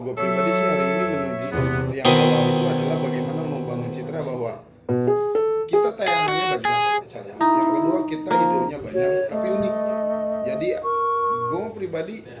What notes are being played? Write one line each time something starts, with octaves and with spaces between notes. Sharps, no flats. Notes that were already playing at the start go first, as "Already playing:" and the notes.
F#3 A4 C#5 E5
E2 C3 B3
B2 D#3 C4 E4 C6 D#6
B2
G#4
A4
G#4
G#4
F#4
G#4
D#4 E4
F3 A#3
F#4 C#5
A3 D#5
A#4 C#6